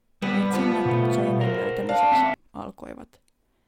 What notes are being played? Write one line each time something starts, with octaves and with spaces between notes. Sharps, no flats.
G3 B3 B4
F3 B3
B2 A3
A#4 C5
D4 F5
C4 E5 F#5